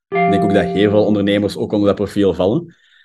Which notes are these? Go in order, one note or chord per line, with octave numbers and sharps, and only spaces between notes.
F3 G4 F5